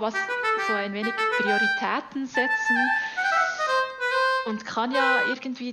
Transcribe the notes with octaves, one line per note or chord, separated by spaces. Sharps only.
G4
B4
A4
G4
G4
A4
B4
G5
A5
A5
A5
G5
A5
F#5
G5
E5
F#5
D#5
C5
B4
C5
C5
B4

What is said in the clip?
was so ein wenig Prioritäten setzen und kann ja irgendwie